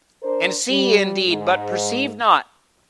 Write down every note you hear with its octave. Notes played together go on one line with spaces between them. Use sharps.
D4 A#4 C5
G3
G#2